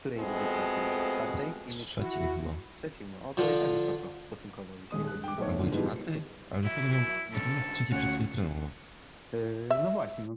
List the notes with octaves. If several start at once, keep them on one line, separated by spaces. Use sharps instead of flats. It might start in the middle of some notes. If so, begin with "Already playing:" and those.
F2 B2 G#3 A3 C4
E4 F#4
D3 F3
D#1 D#2 G#3 D#6
F#6
G5 D6
B1 A3 C5 C#5
A#2 D3
G#2 B2 E3 F3 G3
F#3 E4 E5
E4
G#2 D3 C#4 A4
D2 C#4 F4 F#4 C#5 F#5
E5